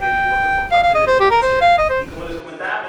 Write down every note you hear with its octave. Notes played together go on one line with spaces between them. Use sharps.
G5
F5
F5
D#5
C5
G4
A#4
C5
F5
D#5
C5